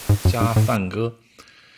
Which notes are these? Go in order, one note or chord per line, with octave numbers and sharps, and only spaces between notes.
G#2
F#2
G#2
A2